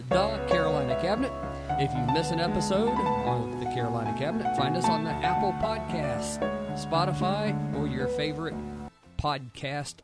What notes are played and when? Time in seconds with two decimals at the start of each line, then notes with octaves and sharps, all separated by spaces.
0.11 C#2 C#5
0.37 B3
0.51 C#5
0.65 B3
0.90 B3 E5
1.17 C#2
1.43 C#2
1.69 D3 F#5
1.95 D3
2.08 A5
2.22 B3
2.48 G#3
2.74 D2
2.87 A5
2.96 B3 B5
3.06 A5
3.27 B2 G#5
3.53 B2
3.66 F#5
3.79 B2
4.06 A3 G#5
4.32 A3
4.45 F#5
4.58 B2
4.84 A3 A5
5.10 D2
5.24 F#5
5.37 D2
5.63 D2 E5
5.89 D2
6.03 D5
6.15 D2
6.42 G#3 C#5
6.68 D3
6.94 D3
7.21 G#3
7.47 D3
7.73 D2
7.99 B3 B4
8.25 B3
8.52 D2